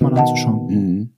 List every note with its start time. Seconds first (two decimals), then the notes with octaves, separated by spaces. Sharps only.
0.01 B2 D#3
0.16 D#5 F#5 A5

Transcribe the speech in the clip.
mal anzuschauen. Mhm.